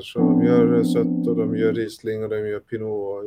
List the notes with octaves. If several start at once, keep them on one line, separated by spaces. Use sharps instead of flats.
F3 B3 C4 D4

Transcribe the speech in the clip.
Så de gör sött och de gör Riesling och de gör Pinot.